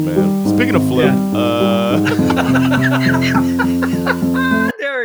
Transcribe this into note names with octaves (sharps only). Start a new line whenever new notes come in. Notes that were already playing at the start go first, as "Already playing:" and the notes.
Already playing: D#3
G3
G#2
G#1
G3
G#2
G3
G#2
F2
C3
C3
F2
F2
F2
F2
F2
A3